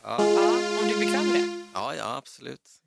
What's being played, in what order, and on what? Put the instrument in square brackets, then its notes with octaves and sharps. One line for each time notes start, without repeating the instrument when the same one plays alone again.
[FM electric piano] G#3 [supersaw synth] F4